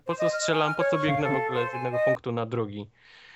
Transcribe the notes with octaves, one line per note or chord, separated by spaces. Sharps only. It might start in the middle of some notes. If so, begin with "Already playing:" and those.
C5
D#5
F6
G#5
F6
C#5
C#6
F5
A4
C5
G#5
D#5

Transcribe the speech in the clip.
Po co strzelam, po co biegnę w ogóle z jednego punktu na drugi.